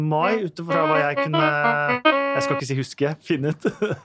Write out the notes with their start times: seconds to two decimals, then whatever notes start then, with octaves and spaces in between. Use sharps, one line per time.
0.22 B3
0.70 C#4
0.82 D#4
0.94 C#4
1.17 C#4
1.34 E4
1.41 D#4
1.64 A#3
1.88 B3
2.05 D#4
2.12 C#4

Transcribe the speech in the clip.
mai, ut ifra hva jeg kunne Jeg skal ikke si huske, finne ut.